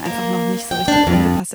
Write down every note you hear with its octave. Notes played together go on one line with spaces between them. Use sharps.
A#3
G5
D4
F2